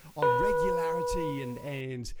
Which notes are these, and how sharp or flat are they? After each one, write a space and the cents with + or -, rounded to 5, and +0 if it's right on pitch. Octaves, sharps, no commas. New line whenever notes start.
B4 -20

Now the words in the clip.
of regularity and, and